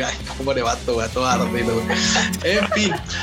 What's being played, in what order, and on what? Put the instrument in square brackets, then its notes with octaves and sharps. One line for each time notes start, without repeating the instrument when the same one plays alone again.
[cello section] F#3 A3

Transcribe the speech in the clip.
Ay, cómo le va todo, todo ardido, güey. En fin.